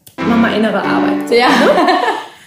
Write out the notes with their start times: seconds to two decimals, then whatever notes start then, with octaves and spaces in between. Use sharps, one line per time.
0.18 F#2 E3 G3 C4 E4
0.83 D3 G3 D4 F#4
1.48 F#3 A3 E4 B4 D5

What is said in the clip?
mach mal innere Arbeit. So, ja. Ne?